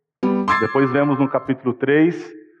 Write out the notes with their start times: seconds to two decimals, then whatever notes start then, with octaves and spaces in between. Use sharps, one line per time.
0.23 G3 B3
0.48 C6 D6 E6 G#6 A6 C7